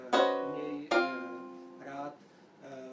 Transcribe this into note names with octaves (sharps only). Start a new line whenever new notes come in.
C#4 F#4 B4 C5 D#5
C4 F4 F5